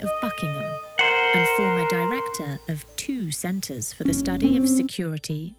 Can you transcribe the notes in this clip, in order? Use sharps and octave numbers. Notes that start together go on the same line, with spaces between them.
D#5
A#4 C5 F#5
F#1 C#4
C4 C#4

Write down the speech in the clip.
of Buckingham and former director of two centres for the study of security